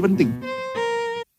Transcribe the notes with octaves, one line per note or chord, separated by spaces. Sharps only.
B2
C5
A#4